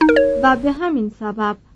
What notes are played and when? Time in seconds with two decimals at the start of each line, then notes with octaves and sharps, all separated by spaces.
0.01 D#4
0.09 A#4
0.16 C#5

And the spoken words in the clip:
و به همین سبب